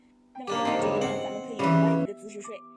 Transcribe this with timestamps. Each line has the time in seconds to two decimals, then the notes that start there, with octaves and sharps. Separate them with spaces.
0.48 A#3 D4 G4
0.65 C4 D#4
0.79 C#2 G2
1.01 C4 F#5
1.59 C#3 E3 G3